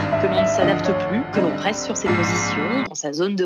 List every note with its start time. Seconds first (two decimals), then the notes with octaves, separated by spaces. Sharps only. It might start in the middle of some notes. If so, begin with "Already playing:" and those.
Already playing: G#1 G2 D#3
0.12 E5
0.37 E5
0.55 E5
0.61 D2 D3 F3 D#5
0.85 C#5
1.34 D3 G3 C4 D#4
2.06 A#1 G#2 F3